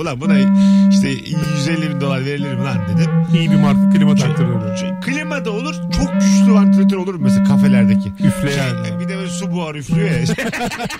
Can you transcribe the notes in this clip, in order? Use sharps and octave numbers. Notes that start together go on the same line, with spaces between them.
G3
F3
F#3
F#3
F3
E3
D#3
E3
E3
G3
D3
D#3
E3
F3
F#3
F3
F3
F#3
G3
G3
G3
F#3
F3
E3